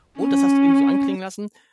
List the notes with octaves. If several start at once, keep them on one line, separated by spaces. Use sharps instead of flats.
C#4